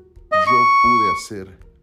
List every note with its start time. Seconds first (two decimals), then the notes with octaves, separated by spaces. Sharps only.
0.32 D#5
0.47 C#6